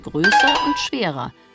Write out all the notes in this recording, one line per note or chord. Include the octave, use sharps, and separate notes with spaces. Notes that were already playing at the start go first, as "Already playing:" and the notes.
G6
G#5
G5
A#5
B5